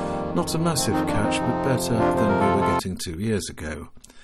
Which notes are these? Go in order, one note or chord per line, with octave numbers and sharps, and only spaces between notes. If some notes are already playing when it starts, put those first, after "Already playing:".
Already playing: F2 D#3 G3 A#3
A3 C4
C4 D#4
A#3 D4
C4 D#4
F2 C3 F3
D4 F4
C5
A#4
F4 A4
F4 A4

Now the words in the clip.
Not a massive catch, but better than we were getting two years ago.